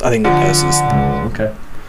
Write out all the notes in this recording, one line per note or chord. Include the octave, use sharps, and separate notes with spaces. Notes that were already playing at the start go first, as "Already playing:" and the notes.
D3 F3
C#2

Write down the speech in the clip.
I think Nick Nurse is. Okay.